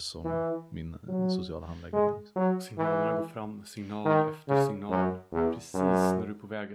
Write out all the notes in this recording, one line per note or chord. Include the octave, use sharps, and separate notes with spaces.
E3
F#3
G#3
F#3
E3
D#3
C#3
F#2
E2
F#2